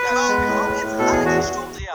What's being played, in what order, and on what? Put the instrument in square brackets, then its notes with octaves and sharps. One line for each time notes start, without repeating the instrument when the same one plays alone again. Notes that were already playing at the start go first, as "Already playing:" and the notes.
Already playing: [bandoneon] B4
B3
G#3
A2
A2
A2
B2 A4
E2 G#4
F#4